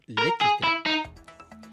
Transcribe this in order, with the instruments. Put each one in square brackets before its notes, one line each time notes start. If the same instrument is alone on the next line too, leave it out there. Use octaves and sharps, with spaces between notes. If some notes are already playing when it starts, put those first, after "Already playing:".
[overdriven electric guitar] A#4
G#4
E4
D#4